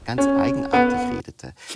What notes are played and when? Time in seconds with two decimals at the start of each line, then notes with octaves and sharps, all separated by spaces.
0.18 C#4
0.73 B3